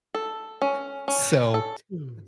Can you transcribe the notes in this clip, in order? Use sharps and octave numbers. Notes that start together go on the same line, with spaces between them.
A4
C#4
C#4
A4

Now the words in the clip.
So hmm.